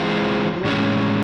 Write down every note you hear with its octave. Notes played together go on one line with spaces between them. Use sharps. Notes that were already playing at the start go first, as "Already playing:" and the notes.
Already playing: E3 G#3 C4 F4 G#4
A2 E3 G#3 C#4